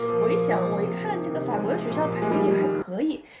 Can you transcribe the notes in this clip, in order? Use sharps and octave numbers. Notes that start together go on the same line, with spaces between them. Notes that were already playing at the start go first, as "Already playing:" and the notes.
Already playing: A#2 A#3
F3
A#2
F3
C3
C3
D#3
C3
F3 G#3
F3
A#2
F3
G#3
D#3 G3
D#3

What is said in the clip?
我一想，我一看这个法国的学校排名也还可以，